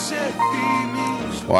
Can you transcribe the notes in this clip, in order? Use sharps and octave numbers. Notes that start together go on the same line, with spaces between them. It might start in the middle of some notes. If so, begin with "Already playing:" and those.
A#5 C6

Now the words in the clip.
σε θυμίζουν Ο